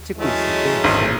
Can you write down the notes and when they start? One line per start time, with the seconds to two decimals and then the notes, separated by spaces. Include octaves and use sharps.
0.18 E3 F#3 G#3 A3 C#4
0.84 G#1